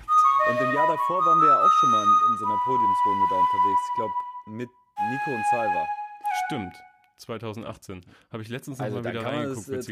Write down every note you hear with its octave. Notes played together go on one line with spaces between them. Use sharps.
D#6
C#6
D#5
D#5
B5
C#6
D#6
E6
D#6
B5
G#5
G#5
F#5